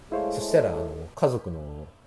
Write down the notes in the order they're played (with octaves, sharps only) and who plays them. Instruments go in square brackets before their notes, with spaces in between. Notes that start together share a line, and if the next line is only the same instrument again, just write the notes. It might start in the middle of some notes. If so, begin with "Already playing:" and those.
[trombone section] G#3 A3 [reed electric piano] E4 C5 C#5 [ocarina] F5
[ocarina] A4